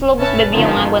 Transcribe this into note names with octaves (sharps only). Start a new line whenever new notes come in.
B3 C#4 B4 E5 A5
D3 D#3 F3 B3 C4 D#4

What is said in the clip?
lobos bebiam água